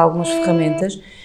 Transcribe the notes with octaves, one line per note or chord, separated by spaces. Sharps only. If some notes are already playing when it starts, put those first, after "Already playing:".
E4